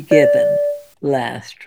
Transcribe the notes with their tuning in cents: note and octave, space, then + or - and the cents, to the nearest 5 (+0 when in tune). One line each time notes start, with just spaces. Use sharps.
D5 -15